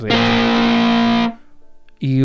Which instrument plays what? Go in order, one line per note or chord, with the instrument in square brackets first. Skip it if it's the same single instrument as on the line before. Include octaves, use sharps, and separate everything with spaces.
[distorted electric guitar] A#3 C5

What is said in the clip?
de hecho. Y